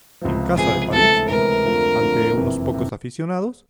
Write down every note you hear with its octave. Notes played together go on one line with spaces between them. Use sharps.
C#2 C3 F3
C#2 C3 F3 G#4
D2 C3 E3 G#3 B3 A4
D2 C3 E3 G#3 B3 A#4
F2 D3 F3 A3 D4
F2 D3 F3 A3 D4
F#1 F2 C3 E3
C3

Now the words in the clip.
en casa de París ante unos pocos aficionados.